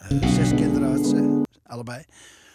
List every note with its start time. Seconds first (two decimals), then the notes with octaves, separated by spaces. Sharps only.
0.11 C#3
0.22 B1 B2 D3
0.49 G#3 B3 D4
0.77 D3
1.04 G#3 B3 D4